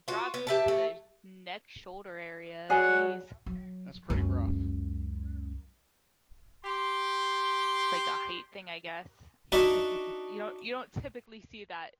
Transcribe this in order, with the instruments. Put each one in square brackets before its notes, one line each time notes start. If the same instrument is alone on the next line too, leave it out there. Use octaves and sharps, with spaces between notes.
[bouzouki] F4 F#4
B3
G4 E5 A5
A3
[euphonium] F#3 [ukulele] G#4 D5 G#5 [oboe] F#5
[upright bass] F#3
C#2 F#2
[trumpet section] G4 C6
[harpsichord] D4 D#4 F#4 D#5 E5